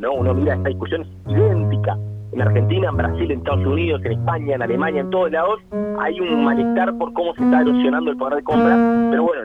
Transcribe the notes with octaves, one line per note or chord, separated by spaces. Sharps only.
F#2
G#2
G#2
E2
F#2
A#2
F#3
G#3
A#3
B3
A#3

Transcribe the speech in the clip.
¿no? Uno mira esta discusión es idéntica en Argentina, en Brasil, en Estados Unidos, en España, en Alemania, en todos lados, hay un malestar por cómo se está erosionando el poder de compra, pero bueno,